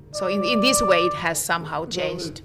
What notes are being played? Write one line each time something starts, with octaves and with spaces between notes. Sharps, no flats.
D5